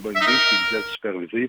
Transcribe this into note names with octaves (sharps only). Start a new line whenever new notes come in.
E5
D#4
A#4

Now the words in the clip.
bonne idée si vous êtes supervisé